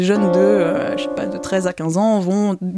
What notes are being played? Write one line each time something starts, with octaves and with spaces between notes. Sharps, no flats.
F3 C#4 D4 C5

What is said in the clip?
jeunes de, euh, je sais pas, de 13 à 15 ans vont